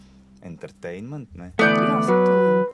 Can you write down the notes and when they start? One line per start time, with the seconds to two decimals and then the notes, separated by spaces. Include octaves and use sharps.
1.59 D2 E3 A3 B3 D5 G6
2.08 F#3 B4